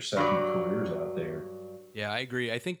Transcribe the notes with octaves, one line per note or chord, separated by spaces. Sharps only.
G2 F#3 D5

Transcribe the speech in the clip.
second careers out there. Yeah, I agree. I think